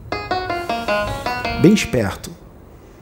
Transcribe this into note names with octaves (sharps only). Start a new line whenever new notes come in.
G#4
F#4
F4
A#3
G#3
C#4
B3
A#3